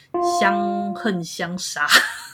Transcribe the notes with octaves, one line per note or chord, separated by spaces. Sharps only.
F4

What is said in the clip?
相恨相杀。